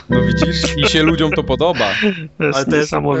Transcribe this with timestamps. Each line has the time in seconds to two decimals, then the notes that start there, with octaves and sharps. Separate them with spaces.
0.10 C#2 E3 G3 B4 G6 A#6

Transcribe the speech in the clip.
No widzisz? I się ludziom to podoba. To jest Ale to jest- niesamowite.